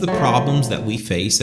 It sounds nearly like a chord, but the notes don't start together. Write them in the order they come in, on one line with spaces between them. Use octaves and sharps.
F#3 A3 F3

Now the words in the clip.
the problems that we face